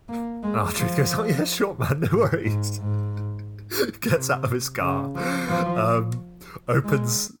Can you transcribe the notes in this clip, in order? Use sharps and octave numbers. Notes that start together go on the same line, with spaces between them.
A#3
G#3
F3
G#2
G#2
G#2
C3
C#3
F3
F3
G#3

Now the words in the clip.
And R-Truth goes, "Oh yeah, sure, man, no worries." Gets out of his car, um, opens